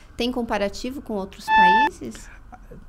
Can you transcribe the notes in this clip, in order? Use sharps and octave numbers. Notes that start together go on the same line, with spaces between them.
A5